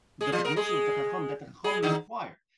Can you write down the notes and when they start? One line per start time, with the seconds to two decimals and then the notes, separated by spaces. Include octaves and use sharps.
0.21 G#3 G#4
0.32 F3 F4
0.44 A#3 A#4
0.56 G#3 G#4
1.64 G#3 G#4
1.83 D#3 D#4